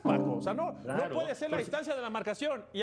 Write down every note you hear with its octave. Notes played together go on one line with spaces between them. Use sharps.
C#3 G3 G#3 C4 D4 D#4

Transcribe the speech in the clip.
Paco. O sea, no, no puede ser la distancia de la marcación. Y